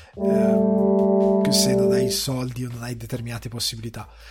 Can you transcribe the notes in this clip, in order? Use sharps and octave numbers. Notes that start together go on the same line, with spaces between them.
G3 A3